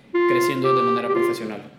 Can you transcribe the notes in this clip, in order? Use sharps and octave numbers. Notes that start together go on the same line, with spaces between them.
F4
G4
G4
F4